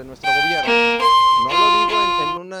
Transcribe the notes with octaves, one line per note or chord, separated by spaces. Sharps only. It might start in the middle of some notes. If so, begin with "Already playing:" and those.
G5
A#3
C6
F4
F4